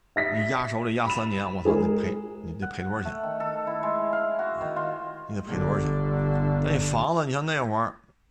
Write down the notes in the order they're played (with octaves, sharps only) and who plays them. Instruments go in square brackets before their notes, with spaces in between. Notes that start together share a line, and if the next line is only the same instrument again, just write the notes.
[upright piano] E5 A#6 B6
B5 E7
G#3 G#4 A#4
[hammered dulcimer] F#5
A3
D#3
A4
E4
G#3
F5
F#4
D#3
F4
[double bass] G1 D3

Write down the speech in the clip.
你压手里压三年，我操，你赔你得赔多少钱？啊，你得赔多少钱？但你房子，你像那会儿，